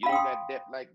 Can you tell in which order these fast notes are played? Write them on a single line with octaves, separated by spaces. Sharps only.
B5 F5 G5 D#6 C6